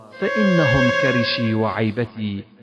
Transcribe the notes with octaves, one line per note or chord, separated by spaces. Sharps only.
C5 C#5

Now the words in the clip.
فإنهم كرشي وعيبتي